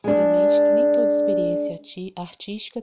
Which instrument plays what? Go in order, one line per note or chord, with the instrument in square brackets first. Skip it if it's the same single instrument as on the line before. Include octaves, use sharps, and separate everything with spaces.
[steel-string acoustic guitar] G#3 D4